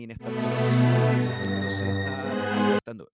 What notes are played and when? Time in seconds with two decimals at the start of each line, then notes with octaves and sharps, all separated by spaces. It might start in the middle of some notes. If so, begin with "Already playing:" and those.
0.18 B2 A3 B3
1.13 G2 A#6
2.19 G#2 B3 G#4 C5 F#6